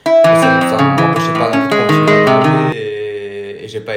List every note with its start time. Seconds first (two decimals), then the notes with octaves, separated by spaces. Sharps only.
0.06 E4
0.24 E3
0.42 C4
0.61 F2
0.79 C#3
0.98 E3
1.16 E3
1.35 A2
1.53 C#4
1.71 G#3
1.89 D#3
2.07 G#3
2.27 C3
2.44 D#3